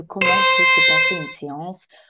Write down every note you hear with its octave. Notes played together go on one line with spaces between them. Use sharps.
C5